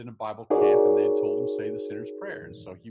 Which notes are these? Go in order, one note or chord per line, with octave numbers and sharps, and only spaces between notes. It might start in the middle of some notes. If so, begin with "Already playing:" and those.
D#4 F#4 G#4 A#4 C#5 D5